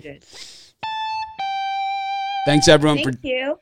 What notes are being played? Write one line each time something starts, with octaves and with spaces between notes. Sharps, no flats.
A5
G5